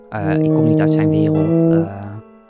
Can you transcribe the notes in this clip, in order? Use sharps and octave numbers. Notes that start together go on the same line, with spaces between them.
D#3
E3